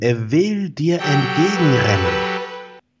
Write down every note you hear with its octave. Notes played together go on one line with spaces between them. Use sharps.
F#3 G4 A4 G5
B4